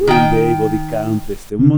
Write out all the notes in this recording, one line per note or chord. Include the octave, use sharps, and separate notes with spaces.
D#3 G5